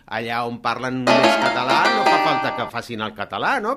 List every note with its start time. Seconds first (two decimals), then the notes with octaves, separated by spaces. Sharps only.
1.07 A3 A#3 C#4 D4 D#5
1.23 A3 C#4 F4 C#5 F5
1.42 F5 A#5
1.70 A#3 F4
1.85 C4 G4
2.06 D4 D#4 G4